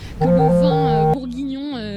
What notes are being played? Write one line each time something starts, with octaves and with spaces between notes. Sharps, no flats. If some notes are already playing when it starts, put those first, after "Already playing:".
D#3
F3
D#3
F3
D#3